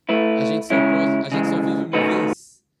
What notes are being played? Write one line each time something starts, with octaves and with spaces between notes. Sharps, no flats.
A3 E4 B4
C#3 G#3 C#4 E4
C#3 E3 G#3
D#3 A3 D#4 F#4 B4